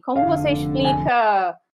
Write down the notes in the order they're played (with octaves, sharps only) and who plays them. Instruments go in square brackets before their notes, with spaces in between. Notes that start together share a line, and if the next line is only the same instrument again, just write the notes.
[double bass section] F1 F2 D3 [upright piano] F5
[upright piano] G#5